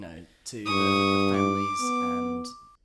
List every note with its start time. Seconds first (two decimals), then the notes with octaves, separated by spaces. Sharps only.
0.66 G2 C#6 D#6
1.36 D6
1.81 B3